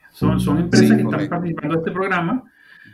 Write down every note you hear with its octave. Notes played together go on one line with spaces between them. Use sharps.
C#2 B2 F#3
B2 A3 D4 F#4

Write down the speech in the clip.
Son, son empresas que están participando de este programa